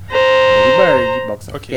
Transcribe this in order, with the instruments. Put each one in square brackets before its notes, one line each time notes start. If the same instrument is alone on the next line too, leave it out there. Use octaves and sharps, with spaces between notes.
[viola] C5 A#5